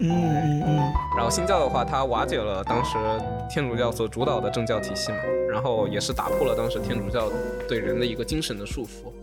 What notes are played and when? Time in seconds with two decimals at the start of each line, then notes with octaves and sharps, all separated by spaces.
0.09 A2 E3 A3 G5
0.23 F#5
0.36 F#5
0.61 E3 G3 C4 D#4 F#5
0.78 A5
0.95 B5
1.12 D#3 G3 B3 D#4 B5
1.25 E5
1.38 E5
1.51 G5
1.64 D#3 G3 B3
2.15 B2 F#3 C4 D#4
2.67 D#3 A3 D#4 A5
2.79 B5
2.92 A5
3.05 A5
3.18 A2 E3 B3 F#5
3.69 A2 F#3 A3 C4
4.21 C3 F#3 A3 F#5
4.46 E5
4.72 B2 G3 D#4 D#5
4.89 D#5
5.06 D#5
5.23 B2 F#3 C4 D#4 C5
5.75 C3 E3 A3 C4 D#4
6.26 D#3 G3 D#4 C5
6.77 A2 G3 C4
7.29 B2 A3 D#4 B4
7.80 D#3 F#3 C4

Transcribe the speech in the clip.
嗯。嗯嗯然后新教的话，它瓦解了当时天主教所主导的政教体系嘛，然后也是打破了当时天主教对人的一个精神的束缚。